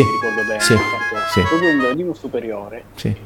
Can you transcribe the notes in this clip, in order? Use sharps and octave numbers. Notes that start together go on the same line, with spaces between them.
C#6
G#5
G#5
F4
C6
G#5
E5
B5
C#5
A#5
D#5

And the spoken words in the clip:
se mi ricordo bene, sì. Fantozzi, proprio un gradino superiore, sì.